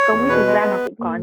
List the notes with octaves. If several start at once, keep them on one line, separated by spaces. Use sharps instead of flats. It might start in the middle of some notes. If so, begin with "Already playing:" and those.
Already playing: C#5
E2
B2 B4
G#3
B3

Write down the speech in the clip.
công ấy thực ra nó cũng có ừ.